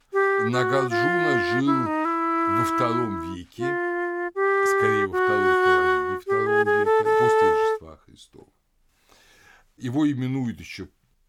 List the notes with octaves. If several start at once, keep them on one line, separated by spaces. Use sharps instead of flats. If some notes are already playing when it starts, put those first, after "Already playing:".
G4
F#4
F4
E4
D#4
E4
F4
G4
F#4
G4
G#4
G#4
A4
A4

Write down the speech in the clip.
Нагарджуна жил во втором веке, скорее во второй половине второго века, после Рождества Христова. Его именуют еще